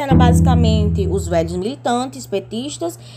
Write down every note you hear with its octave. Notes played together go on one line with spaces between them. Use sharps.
E2 G2 E3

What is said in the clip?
era basicamente os velhos militantes, petistas